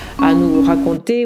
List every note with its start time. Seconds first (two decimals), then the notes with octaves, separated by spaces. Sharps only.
0.19 C#4
0.55 C#4